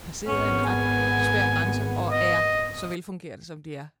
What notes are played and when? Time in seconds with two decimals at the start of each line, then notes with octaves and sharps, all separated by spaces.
0.27 G#1 B3 C#4
0.65 G#5
2.11 D#5